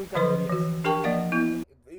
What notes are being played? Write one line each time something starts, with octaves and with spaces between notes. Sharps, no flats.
D3 F3 F#3 B4 C5 C6
E3 F#4
D4 G4 A#4 G5 A5 C#6
F3 A#3 D5 F5 F#5
B3 E4